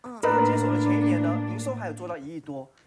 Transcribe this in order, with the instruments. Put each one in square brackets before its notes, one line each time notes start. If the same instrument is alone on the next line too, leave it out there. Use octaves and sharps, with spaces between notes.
[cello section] A2 A#3 D4 [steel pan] A#4 B4